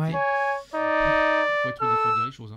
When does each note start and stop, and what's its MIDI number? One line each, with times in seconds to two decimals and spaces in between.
0.14 0.61 73
0.14 0.56 80
0.74 1.43 63
0.74 1.75 74
1.81 2.12 69
1.81 2.27 88